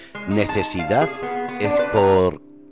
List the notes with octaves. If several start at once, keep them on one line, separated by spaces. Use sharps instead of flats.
G#3
D#4
A5
F5
G#4
B3
B3
D4
B4
A#5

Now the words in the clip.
necesidad? ¿Es por